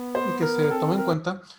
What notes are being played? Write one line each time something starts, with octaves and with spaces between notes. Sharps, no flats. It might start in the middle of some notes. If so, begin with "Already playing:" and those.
Already playing: B3
C5
A#4
A#4
C4 A4
A#4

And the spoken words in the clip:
que se tome en cuenta